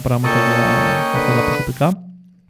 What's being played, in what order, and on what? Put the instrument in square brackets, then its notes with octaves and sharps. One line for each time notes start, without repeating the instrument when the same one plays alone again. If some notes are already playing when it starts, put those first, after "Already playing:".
[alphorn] A#2 [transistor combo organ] A#3 D#5 C#6 [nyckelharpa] C#4 G5 [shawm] A4
[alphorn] D3 [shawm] B4